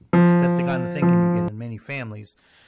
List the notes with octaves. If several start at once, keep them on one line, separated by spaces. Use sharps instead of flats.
F3
F3